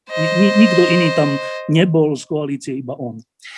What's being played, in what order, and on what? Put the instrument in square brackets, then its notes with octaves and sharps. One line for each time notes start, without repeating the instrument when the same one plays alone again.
[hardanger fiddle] C5 D#5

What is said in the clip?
Nikto iný tam nebol z koalície, iba on.